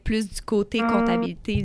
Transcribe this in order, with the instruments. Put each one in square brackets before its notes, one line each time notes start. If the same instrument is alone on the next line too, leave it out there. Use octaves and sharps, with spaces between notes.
[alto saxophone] A#3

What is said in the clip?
plus du côté comptabilité